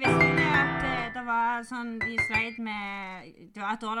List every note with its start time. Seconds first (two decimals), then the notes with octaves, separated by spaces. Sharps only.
0.04 D2 C3 E3 D7
0.21 C7
0.38 B6
0.54 A6
2.01 B6
2.18 C7
2.34 D7